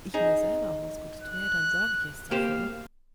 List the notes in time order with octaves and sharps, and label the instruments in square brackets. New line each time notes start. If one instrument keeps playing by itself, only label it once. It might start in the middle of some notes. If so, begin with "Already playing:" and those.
[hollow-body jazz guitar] D#4 G#4
[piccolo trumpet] F#6
[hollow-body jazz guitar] A#3 G4 C5 [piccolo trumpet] F5